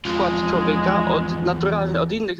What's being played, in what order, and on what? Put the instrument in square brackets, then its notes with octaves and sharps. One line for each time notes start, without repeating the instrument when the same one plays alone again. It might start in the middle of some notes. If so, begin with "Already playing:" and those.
[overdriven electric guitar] E2 F3 [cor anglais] G#3